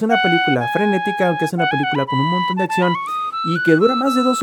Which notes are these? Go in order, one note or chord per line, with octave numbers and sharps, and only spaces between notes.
F#5
G#5
F#5
G#5
F#5
B5
B5
A5
A5
B5
C#6
D#6
E6
F#6
E6
E6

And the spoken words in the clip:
una película frenética, aunque es una película con un montón de acción y que dura más de dos